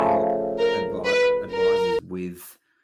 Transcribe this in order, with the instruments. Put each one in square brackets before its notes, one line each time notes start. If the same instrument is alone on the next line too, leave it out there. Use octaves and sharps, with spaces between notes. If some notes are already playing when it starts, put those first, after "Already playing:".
Already playing: [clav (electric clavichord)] C#3 F3 A3
[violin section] A#4
B4
A#4